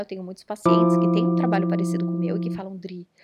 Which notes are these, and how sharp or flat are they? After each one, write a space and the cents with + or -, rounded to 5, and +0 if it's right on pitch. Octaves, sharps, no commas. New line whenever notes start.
F3 +0 E4 +0 D6 +15